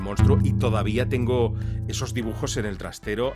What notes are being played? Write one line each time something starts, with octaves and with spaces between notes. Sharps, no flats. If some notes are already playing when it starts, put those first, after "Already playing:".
E2 A2 G3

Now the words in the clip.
monstruo y todavía tengo esos dibujos en el trastero.